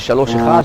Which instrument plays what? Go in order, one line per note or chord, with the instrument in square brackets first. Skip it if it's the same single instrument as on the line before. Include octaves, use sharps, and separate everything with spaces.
[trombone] A#2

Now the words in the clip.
שלוש אחד,